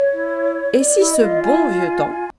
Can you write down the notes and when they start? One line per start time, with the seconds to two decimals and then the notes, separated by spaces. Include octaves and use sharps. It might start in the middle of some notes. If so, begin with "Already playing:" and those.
Already playing: C#5
0.12 E4
0.77 D5
0.99 E4
1.10 D#5
1.20 F4
1.42 G#5
1.75 G#5
2.07 G#5